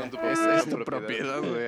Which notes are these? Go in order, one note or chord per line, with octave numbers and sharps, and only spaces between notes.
E4